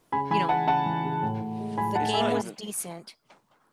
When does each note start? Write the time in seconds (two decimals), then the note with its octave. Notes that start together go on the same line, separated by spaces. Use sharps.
0.12 C#3 G#5 B5
0.31 E3 G#5 B5
0.49 G#3 F#5 A5
0.67 C#3 F#5 A5
0.86 E3
1.04 C#3
1.22 A2
1.41 A2
1.59 G#3
1.77 A2 G#5 B5
1.95 G#3 F#5 A5
2.14 G#3 E5 G#5